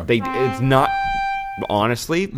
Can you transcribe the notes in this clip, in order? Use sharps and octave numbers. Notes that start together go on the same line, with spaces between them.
C4
G5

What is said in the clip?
Mm. They. It's not honestly.